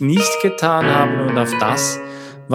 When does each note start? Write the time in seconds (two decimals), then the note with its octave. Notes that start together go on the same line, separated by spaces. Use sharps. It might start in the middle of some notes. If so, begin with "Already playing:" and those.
0.16 A#4 D#5
0.81 B2 E3 A3 C#4
1.29 A#2
1.53 B4
1.68 C#3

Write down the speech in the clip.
nicht getan haben und auf das, was